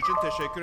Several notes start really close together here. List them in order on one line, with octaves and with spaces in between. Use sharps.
D6 D#6 C6 A5 D#5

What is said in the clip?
için teşekkür